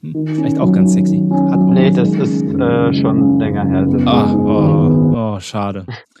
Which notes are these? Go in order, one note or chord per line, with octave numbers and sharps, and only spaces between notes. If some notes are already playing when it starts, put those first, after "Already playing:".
D#3
C#4
F#3
D#3
D#3
C#4
F#3
D#3
G#3
C#3
F#2
F#1
G#3
C#3
F#2
F#1
B3
G#3
G#2
G#1
B3